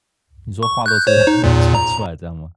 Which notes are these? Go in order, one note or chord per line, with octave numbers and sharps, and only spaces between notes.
C#6
F#6 G6
C5 C#5
D#4
E2 A#2
A#5